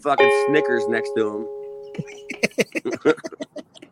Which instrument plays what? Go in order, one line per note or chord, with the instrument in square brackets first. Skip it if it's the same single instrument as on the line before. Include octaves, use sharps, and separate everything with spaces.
[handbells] G#4 C#5 G#5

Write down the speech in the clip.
fucking Snickers next to him.